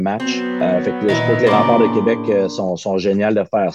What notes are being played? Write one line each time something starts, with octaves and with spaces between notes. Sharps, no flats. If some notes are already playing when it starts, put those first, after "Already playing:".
F#3 B3 C4
A#2 D#3 E4 D#5 E5 A#5
A2 C#3 A#3 D4 B5 C6 D6